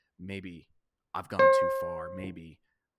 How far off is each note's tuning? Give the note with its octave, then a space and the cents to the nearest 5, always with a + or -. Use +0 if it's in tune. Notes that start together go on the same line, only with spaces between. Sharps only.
C5 +35